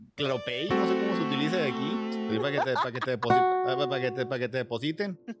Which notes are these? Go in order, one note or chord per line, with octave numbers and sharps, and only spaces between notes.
D5
A3 C4 F#4 A4
F#4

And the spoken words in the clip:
ClaroPay, no sé cómo se utiliza de aquí, para que te, para que te, ah, para que te- para que te depositen.